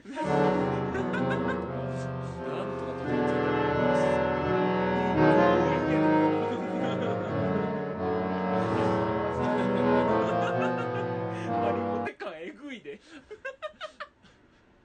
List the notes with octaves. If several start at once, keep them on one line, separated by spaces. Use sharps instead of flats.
D#4
E2 B2 D3 F#3 D4
C3 C4
A#3
E2 B2 F#3 B3
C3 C4
A#2 A#3
E2 C3 F3
E2 C3 F3
E2 B2 D3 F#3 D4
E2 B2 F#3
E2 B2 F#3
E2 B2 D#3 F#3 D#4
F3 F4
D#3 D#4
G#2 D#3 F#3
G#2 D#3 F#3
C3 C4
A#2 A#3
F#2 A2 D3 F#3 A3
G#3
A3
G#3
F#2 A2 D3 F#3 A3
A3
A#3
A2 A3
E2 B2 F#3
E2 B2 F#3 G#3
G3
G#3
A2 F3 A3
A#2 A#3
B2 B3
A2 F3
G2 A#2 E3 A#3
A#2 A#3